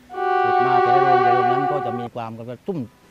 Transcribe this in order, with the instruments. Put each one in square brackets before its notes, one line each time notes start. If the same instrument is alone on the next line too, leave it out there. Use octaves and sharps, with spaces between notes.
[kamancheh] F#4 G4